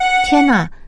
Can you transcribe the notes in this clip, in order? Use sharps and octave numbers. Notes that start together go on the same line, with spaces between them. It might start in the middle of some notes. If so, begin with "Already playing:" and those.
Already playing: F#5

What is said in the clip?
：“天哪，